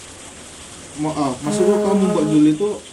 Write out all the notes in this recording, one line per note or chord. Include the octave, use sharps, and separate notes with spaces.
G#3